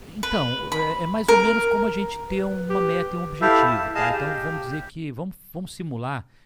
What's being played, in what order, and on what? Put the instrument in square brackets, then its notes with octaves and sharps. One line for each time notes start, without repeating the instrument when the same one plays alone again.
[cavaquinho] B4
B5
A#4
[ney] B4
[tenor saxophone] G4
[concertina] E4 G4 A4 E5 F5
A5
G#4 D#5 F5 A5
G4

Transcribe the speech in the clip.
Então, é, é mais ou menos como a gente ter uma meta e um objetivo, tá? Então, vamos dizer que, vamos, vamos simular